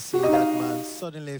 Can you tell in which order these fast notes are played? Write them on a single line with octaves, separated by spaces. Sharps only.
F#4 G4 D#5 D#4 F5